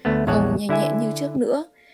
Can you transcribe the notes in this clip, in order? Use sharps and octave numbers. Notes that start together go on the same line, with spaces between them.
D2 A3 B3
A#1 E2 G#3 C#5 F#5 A5
D3 E4 E5 G#5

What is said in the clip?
không nhanh nhẹn như trước nữa.